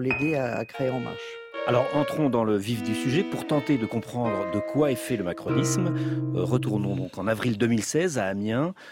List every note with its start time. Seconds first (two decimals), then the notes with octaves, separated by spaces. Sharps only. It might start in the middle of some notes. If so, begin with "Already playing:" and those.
0.11 D#7
0.74 A#4 F5 G#5
1.54 E4 A#4 B4 C#5 D5
2.74 B3 E4
3.47 D#4 A4
4.23 E4 C5 D#5
5.48 C3 D#4 E4 A#4 E6 D7